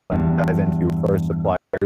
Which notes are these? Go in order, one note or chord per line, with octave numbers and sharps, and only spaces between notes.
E2 G2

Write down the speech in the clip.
to dive into for suppliers